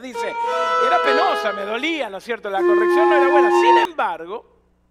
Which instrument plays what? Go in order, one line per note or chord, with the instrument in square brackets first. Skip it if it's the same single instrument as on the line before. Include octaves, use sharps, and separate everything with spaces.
[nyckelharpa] A#4
B4 E5
G#4
[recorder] F4
[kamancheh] G#5
A#5